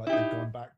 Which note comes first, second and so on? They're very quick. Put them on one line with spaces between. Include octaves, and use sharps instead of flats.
E4 G4 D#4